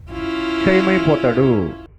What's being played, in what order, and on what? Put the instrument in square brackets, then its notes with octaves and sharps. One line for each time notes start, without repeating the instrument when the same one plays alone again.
[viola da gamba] C#4 E4 F4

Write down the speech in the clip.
క్షయమైపోతాడు.